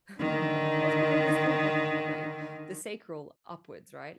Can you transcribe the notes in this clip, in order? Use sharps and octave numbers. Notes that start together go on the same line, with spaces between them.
D3 D#3